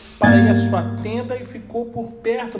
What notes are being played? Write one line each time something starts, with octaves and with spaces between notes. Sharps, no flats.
G#2 G3 A#3 B3 G#6 A6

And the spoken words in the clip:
para ir à sua tenda e ficou por perto